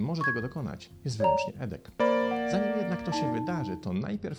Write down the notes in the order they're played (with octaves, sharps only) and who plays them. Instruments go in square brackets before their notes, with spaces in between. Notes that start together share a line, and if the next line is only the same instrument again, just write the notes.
[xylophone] C#6 G#6
C#5 D5 A#5
[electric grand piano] A#3 D5 [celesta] C5 B5
[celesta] F#5
D#4 A5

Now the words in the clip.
może tego dokonać, jest wyłącznie Edek. Zanim jednak to się wydarzy, to najpierw